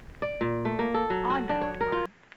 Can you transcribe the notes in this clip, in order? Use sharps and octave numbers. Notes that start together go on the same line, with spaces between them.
D5
A#2
A3
A#3
A4
F#3
F#4
D4
C#5
A#4
F4